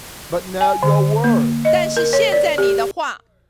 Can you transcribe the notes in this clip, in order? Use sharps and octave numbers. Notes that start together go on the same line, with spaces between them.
G#5
D3
A#3
D#5
A#4
C#5
D5
G4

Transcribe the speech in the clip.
But now your word 但是现在你的话